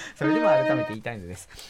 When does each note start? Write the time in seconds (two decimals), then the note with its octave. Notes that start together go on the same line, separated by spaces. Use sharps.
0.23 D#4 D#5